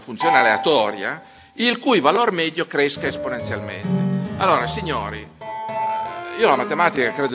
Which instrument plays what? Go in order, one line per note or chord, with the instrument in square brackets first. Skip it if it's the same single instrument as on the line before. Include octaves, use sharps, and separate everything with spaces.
[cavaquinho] G5 A5 B5
[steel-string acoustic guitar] D2 D4
G#2 C#5
C#3 F#3 G3 A#3
A#2 D3 G#3
F5 G5
D#2 A5
[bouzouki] A3
A3
A4
F4
G#3
A3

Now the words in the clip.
funzione aleatoria, il cui valore medio cresca esponenzialmente. Allora, signori, eh, io la matematica credo